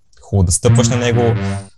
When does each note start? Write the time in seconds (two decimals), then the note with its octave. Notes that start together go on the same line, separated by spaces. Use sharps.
0.66 A#2
0.89 A2
1.13 G2
1.35 G2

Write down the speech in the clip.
хубаво да стъпваш на него,